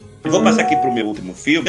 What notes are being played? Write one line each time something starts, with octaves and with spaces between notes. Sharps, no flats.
D#3
A3
A#3
F#4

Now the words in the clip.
eu vou passar aqui pro meu último filme.